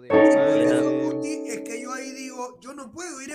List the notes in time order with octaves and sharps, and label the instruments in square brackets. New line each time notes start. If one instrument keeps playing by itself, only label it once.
[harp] C#4 D#4 G4 A4 C#5